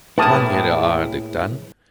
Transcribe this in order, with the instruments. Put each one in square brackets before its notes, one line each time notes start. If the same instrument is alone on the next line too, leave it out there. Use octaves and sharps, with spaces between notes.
[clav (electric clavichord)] A2 A#3 [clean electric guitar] E4 G#4 [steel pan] B4 A5 D#6